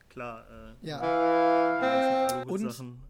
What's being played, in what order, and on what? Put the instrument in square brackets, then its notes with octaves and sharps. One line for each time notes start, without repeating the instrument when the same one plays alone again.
[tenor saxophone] E3 [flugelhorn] F5
[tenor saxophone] C4